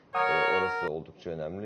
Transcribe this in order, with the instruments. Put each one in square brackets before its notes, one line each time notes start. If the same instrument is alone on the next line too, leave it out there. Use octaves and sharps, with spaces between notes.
[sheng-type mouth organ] A#4 [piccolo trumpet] C#5 [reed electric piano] F#5 D#6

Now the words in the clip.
e, orası oldukça önemli.